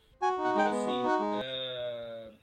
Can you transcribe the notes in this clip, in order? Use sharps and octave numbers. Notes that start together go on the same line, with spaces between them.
F#4 G#5
D#4
F#5
G#3 G5
F#5
B3
F#4
D#4 F#5
G#3